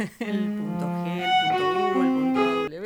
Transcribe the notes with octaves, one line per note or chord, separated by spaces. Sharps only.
G#3
F3
F#5
F#4
C4
G#4